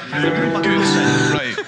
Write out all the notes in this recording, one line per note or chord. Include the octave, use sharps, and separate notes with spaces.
D3
E3
E3
G3
D3
B2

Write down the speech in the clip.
Yeah. Good. Right.